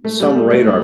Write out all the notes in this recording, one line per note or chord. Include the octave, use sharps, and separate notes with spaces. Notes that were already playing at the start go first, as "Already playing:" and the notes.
A3
G3
A3
A3
G3